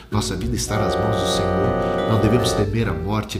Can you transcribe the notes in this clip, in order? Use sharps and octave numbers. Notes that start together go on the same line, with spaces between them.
F#2 F3 F#3 G4 D#5 F#5